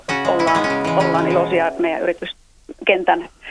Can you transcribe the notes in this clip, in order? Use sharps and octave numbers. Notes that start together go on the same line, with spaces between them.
C#3 C#4 F#4
G#3
C#3 E4
C#4
G#3 B3
C#4
C#3
E3 G#3
C#3 C#4
E3 G#3
B2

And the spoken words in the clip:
ollaan, ollaan iloisia meidän yrityskentän